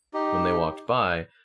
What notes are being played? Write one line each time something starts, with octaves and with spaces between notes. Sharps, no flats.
D#4 G4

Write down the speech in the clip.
when they walked by,